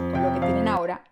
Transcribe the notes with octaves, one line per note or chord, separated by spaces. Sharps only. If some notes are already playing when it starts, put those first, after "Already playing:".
Already playing: F2
C3 G5
F2 F5